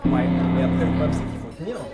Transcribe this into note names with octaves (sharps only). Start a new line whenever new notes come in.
D1 F3 C4 D4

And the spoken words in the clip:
Ouais, Mais après le problème c'est qu'il faut tenir.